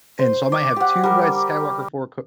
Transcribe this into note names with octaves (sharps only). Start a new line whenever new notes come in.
C5
D5
G4 F#5
G3 A#4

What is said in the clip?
And so I might have two Rise of Skywalker 4,